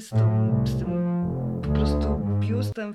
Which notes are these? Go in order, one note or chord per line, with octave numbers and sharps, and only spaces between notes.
A2
C2
F3
F1
D2
G#2